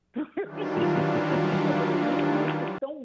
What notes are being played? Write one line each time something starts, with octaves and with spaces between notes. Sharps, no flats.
D#3 E3 F#3 G3 D4 F4